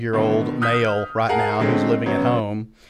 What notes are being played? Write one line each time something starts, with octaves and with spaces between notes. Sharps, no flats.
B2 D3 D#3
D#6 F6 G6 B6
G#4 A#4 F5 F#5 G#5 A5
D3 F#3 G#3 A3 C4 C#4
C#3 F#3 B3 C#4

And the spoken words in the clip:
year old male right now who's living at home